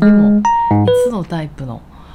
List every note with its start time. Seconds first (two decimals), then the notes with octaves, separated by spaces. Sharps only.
0.02 G#3
0.45 A#5
0.71 G#2
0.88 B4